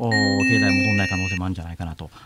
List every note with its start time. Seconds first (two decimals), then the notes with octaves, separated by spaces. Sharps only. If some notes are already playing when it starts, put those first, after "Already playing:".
0.11 C4 A#6
0.40 E7
0.69 D7
0.98 F7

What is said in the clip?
経済戻らない可能性もあるんじゃないかなと